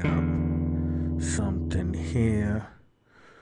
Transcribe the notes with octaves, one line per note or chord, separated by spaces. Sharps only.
E2 D3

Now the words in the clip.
up something here.